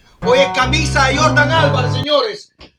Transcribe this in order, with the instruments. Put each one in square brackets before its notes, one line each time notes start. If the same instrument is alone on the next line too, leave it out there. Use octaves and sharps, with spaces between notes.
[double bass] F#3
C2
B2 C4
G#2 D3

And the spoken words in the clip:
Hoy es camisa de Jordan Álvarez, señores.